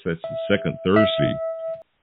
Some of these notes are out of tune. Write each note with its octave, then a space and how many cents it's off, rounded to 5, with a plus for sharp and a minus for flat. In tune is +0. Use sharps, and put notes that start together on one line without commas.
E5 -5
E5 -15